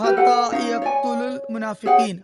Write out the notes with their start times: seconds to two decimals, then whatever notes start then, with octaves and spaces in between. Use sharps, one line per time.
0.04 G4 A#4 B4
0.17 A4 B4 F#5
0.52 C#4 D#4 C#5 F5
0.82 C#5 D5 G#5
1.86 G#4 C#5 F#5 G5